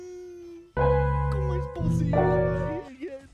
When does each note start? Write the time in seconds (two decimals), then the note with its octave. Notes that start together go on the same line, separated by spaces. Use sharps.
0.77 C#2 B4 C5 G#5
1.79 F1 A#2 E3
2.13 F#4 A#4 D5